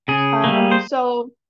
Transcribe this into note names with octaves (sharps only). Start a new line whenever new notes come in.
C#3 G#4
G3 A#3
C5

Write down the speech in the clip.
Um so